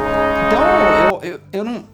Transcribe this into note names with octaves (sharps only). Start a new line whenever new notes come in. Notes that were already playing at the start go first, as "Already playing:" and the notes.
Already playing: C#3 G#3 D#4
G#3 D#4 F#4 A4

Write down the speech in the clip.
Então, eu, eu, eu não.